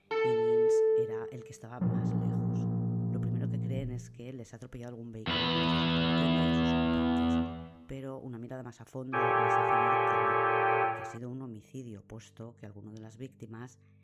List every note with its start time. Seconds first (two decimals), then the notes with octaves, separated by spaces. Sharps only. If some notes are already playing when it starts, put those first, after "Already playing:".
0.11 A4
1.81 A#2 F3 F#3
5.27 E2 B4
9.13 A#2 G4 A4 C#5 G5 G#5